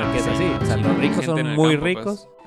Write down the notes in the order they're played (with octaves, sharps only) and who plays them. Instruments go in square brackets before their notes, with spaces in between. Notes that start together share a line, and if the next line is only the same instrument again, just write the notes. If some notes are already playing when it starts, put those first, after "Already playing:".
[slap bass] A#1 A#2 G3 [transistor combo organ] C#4 E4
[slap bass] C2 F2 D3
[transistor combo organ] D#2 [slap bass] G#2 G3 G#3 [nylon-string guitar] G4
[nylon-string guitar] F#2 E3 C#4 [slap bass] F3 [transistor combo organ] G3
[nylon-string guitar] F#2 D3 [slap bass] A3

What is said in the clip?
de Ah, que es sí, así. no, o sea, China, los ricos gente son muy campo, pues, ricos